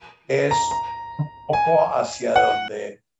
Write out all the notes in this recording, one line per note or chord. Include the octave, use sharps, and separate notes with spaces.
A#5
A#5
G#5
F#5